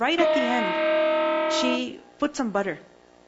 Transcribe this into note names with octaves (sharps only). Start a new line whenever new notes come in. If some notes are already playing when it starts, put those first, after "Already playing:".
E4 D#5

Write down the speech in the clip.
right at the end, she put some butter.